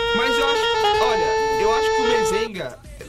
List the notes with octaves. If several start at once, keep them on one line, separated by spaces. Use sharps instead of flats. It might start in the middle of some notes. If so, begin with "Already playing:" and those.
Already playing: A#4
A#4
A4
A#4
A4
G#4
A4
A#4
A4
A4